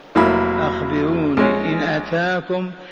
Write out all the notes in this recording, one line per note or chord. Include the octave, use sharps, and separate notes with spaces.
F1 F#3 A#3 E4 B5
A#1 G#3 C#5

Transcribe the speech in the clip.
أخبروني إن أتاكم